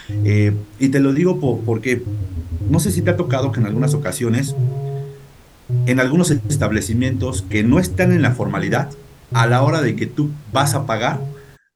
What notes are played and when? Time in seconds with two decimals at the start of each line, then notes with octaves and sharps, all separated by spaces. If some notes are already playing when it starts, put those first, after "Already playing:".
0.09 G#2
1.46 A2
2.06 G#2
2.21 F#2
2.36 E2
2.51 E2
2.60 G#2
2.66 F#2
2.87 F#2
2.96 G#2
3.27 B2
3.41 A2
3.57 B2
3.72 D3
4.48 C#3
4.58 B2
4.67 C#3
5.69 B2
6.29 A2
6.44 G#2
6.60 F#2
6.74 F#2
6.90 F#2
7.05 G#2
7.20 F#2
7.35 F#2
7.50 G#2
7.71 E2
7.90 F#2
8.02 B2
8.11 A2
8.26 B2
8.41 C#3
8.56 E3
8.71 C#3
9.32 B2
10.53 A2
11.14 C#3